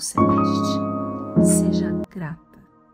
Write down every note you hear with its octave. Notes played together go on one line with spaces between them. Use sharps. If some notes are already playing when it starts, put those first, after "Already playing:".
G#2 F3 G#3 C#4 C#6
C#6
D#6
F2 F3 G#3 D#4